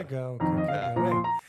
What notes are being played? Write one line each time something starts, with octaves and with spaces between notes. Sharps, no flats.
F2 D#3 A#5
D#5
F5
F5
A#2 F3 A#5
C6
A#5